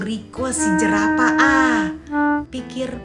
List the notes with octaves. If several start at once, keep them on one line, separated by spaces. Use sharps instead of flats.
D#4
D4